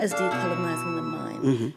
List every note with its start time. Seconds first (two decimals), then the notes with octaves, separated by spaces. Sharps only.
0.11 D4 A4 F5
0.31 B2 E4 E6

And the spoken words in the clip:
as decolonizing the mind, mm-hmm.